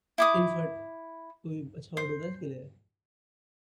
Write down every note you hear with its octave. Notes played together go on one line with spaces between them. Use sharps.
E4 D6 D#6
C5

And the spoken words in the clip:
इनफर्ट कोई अच्छा वर्ड होता है इसके लिए?